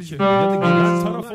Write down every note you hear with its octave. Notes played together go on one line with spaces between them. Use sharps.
G3
F3